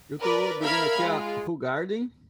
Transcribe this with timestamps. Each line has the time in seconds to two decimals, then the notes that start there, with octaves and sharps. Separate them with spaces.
0.20 A#4 B4 D5
0.60 A#4 E5 F5 B5 F6 G#6
0.99 G#3 F4